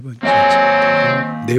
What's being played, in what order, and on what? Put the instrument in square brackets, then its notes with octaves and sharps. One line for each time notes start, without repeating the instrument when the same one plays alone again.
[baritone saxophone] F#3 [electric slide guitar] A#3 D#5 G#5 [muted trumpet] C4